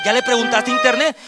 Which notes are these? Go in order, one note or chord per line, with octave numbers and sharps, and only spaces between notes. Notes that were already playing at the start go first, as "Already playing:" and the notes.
Already playing: G5 G6
B3 G4
D#5 D#6